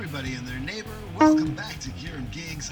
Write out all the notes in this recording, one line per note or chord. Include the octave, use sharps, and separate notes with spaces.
D#4